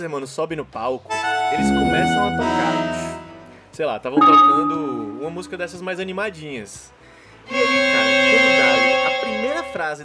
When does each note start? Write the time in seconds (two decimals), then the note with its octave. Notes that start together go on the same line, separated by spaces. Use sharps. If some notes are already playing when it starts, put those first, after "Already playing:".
1.10 E4 A4 A5
1.23 F#5
1.58 C#2
1.84 E2
2.40 E2 F#3 D#4 E4
4.17 D4 D#6
7.51 C4 C5 C#5